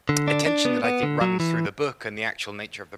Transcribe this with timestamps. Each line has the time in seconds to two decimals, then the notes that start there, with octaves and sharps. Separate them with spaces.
0.09 D3
0.28 D4
0.46 D4
0.65 B3
0.84 B3
1.03 D3
1.21 F#3
1.40 E3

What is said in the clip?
a tension that I think runs through the book and the actual nature of the